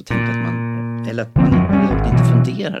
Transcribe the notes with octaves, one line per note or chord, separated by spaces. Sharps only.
A#2
D3 F3 C4
F#2 F3 F#3 G#3
G3 C#4
G#1
B2 E3 F#3